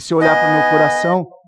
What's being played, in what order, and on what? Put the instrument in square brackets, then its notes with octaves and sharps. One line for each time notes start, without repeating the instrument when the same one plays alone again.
[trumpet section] B3 G#5 [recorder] D#5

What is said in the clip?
se eu olhar para o meu coração,